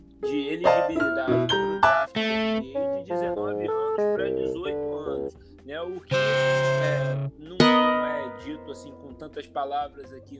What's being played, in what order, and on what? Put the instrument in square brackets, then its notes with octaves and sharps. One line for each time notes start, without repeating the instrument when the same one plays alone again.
[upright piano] G#4
C5 D5 D#5 F5 A5
E4 F6
B2 E4
G3 A#5 G6 G7
E5 G#5 A5 D6 F#6
[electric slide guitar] A3
[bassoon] C#4
F3
G#2
A4
G#3
C2
D3
C#2
[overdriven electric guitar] C#3 E5 [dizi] C5
[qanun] B3 A#4 D#5 F#5